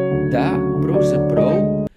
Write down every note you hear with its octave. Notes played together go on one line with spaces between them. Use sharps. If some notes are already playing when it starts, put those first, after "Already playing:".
Already playing: C#3 F#3 C#5
D2
C#3
F#3
D2
F#3 D5
D2
G#3 D#5
G#3